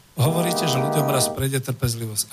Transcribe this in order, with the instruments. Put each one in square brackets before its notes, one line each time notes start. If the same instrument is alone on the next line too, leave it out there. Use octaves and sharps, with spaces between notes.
[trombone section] G#3 A#3 B3 D#4 E4 G4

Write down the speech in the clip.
Hovoríte, že ľuďom raz prejde trpezlivosť.